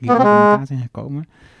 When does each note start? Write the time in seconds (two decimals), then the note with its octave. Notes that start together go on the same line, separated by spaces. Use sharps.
0.08 B3
0.13 A#3
0.19 C4
0.24 G#3